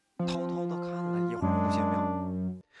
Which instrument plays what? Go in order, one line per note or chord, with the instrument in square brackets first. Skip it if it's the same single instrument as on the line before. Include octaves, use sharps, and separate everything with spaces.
[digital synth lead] F3 [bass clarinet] C4
[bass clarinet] F4
[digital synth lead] F#2 [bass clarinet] G#3 [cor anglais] D4